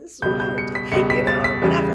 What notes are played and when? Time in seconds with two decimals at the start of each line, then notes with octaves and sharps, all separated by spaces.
0.22 C#2 B2 G3 G6
0.40 G6
0.58 C#7
0.75 B6
0.92 C#2 B2 G3 C#7
1.10 B6
1.27 A6
1.44 B6
1.62 E2 C#3 G3